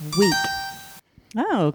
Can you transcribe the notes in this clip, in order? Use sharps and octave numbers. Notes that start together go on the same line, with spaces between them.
D6
A#5
G5